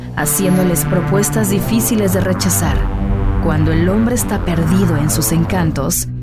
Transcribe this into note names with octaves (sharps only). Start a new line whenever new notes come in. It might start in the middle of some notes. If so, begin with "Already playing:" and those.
D3
D3
A#2
C3
A2
A2
G2
G2
G2
A2
G2
F2
G2
A#2
A#2
A2
G2
A2
F2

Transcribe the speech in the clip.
haciéndoles propuestas difíciles de rechazar. Cuando el hombre está perdido en sus encantos,